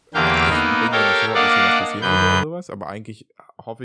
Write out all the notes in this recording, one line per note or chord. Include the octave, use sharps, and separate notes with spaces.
E2 D3 A#3 G4 F5 G5
A#3 B3 D#4
G4 A4 A#4 C#5 F5 G5
A#3 D4 D5 D#5 F5 F#5
F#2 B4 G6